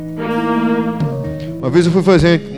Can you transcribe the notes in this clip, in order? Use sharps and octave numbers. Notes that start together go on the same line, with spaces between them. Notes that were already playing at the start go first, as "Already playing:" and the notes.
A3 A#3
E4
A3
F5
A#4
C#5
C#5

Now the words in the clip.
Uma vez eu fui fazer